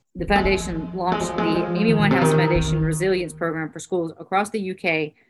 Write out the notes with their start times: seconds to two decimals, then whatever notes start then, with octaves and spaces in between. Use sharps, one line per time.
0.19 D#3
0.28 F3
0.36 G#3
0.45 F3
1.12 G#3
1.20 F3
1.38 G#3
1.55 F3
1.88 D#3
1.99 A#2
2.11 C3
2.21 D#3
2.56 D#3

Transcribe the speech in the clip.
the foundation launched the Amy Winehouse Foundation Resilience Program for schools across the UK,